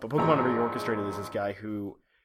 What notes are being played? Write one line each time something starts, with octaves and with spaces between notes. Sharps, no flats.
A#1 G#2 E3 A5 A#5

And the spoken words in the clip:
But Pokemon Reorchestrated is this guy who,